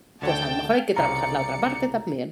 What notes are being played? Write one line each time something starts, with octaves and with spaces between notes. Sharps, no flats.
D2 D3 C#5 G5 A5
C2 C#3 F4 D5 A#5 C#7